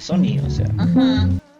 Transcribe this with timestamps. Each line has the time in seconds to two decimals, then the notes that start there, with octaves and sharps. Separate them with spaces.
0.12 F#3
0.27 C#3
0.43 D2
0.58 G#2
0.80 F3
0.96 C4
1.17 F#2